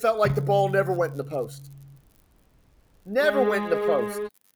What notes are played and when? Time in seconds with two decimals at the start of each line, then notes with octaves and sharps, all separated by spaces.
0.25 C#3 D4
3.21 G#3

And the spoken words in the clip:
felt like the ball never went in the post. Never went in the post.